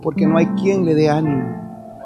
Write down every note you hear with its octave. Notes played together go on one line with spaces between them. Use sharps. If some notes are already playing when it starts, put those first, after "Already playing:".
G3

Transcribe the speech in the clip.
Porque no hay quien le dé ánimo.